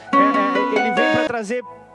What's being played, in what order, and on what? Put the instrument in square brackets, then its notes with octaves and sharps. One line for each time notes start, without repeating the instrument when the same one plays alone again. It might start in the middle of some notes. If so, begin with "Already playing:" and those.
[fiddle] B3 [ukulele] C#4
[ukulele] C#4
B4
F#5
[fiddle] D#4 [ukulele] C#5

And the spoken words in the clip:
é, é, ele vem para trazer